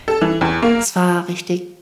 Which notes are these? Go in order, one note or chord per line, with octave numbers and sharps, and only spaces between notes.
A4
E3
E2
A#3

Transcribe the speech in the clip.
es war richtig,